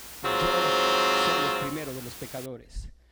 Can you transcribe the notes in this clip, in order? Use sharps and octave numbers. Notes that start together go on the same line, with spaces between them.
G#2 F#3 C4 F4